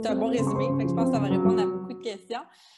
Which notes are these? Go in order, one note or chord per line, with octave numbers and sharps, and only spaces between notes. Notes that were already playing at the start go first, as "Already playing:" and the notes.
Already playing: A3
C4
C4
C#3 C6
C#6
C#3 C5 C6
C#3
F3
C4
C#3
F#3
F#3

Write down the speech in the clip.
C'est un bon résumé. Fait que je pense que ça va répondre à beaucoup de questions.